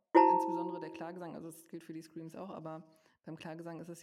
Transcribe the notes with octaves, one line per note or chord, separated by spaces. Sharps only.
E4 F#4 C5 A5 A#5